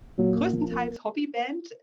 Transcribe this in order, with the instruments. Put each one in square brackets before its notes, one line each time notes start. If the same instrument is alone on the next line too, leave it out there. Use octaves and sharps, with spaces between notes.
[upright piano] A#2 [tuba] F#3
[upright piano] A#3
F3
A#3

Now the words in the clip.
größtenteils Hobbyband.